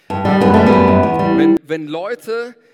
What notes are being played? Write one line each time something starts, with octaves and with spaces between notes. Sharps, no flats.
G2
G3
F#2 B3
G3 A3
B3
F#2
F#2
E2
G3